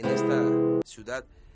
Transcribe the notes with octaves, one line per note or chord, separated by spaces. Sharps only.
C3 E3 G#3 B3 C4